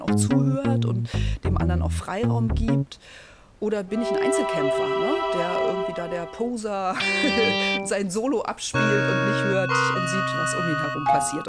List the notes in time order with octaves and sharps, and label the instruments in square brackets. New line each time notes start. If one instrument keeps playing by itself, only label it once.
[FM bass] G#2
C#3
A#2
G#1
F1
E2
A#2
D1
C#3
[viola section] G4 E5 B5
[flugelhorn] G3 [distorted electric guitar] G4
[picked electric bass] C3 [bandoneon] D#4 A#4 C#5 [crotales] C#6 F#6 E7
[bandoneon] A#4 B4 C6 [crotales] C#6 D#6
[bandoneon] D#5 F#6
[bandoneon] E2 [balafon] F5 G#5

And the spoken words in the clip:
auch zuhört und dem anderen auch Freiraum gibt. Oder bin ich ein Einzelkämpfer, ne? der irgendwie da der Poser sein Solo abspielt und nicht hört und sieht, was um ihn herum passiert.